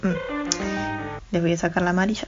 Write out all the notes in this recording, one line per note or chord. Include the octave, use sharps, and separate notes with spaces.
B4 C5
D4
F3
G3 D#4
G#2 G5
D3